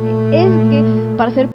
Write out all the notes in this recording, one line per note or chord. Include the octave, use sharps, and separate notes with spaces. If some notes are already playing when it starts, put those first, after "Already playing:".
Already playing: A#2 A3